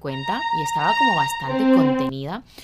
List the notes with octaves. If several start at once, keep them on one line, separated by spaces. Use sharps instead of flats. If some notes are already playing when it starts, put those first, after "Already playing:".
A#5
A#5
C4